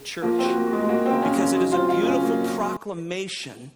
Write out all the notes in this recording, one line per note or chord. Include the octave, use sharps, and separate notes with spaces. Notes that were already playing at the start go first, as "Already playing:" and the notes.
F3 A#3
C4
F#4
A#3
F#4
G#3
G#3
A#3 F#4
C4
C#3
C#4
C#3
C#4
F#3 D#4
F4
C4
F4
C#3 C#4
F#3 A#3
F#3